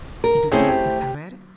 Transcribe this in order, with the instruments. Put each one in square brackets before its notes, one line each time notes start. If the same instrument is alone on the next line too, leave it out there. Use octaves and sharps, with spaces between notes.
[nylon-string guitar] A#4
[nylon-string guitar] A3 E4 C5 [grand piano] C4 C#4 G#4
[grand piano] G4